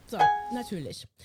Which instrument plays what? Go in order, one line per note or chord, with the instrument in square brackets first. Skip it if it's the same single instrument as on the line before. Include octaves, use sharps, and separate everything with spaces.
[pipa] G#4 F#5 G#5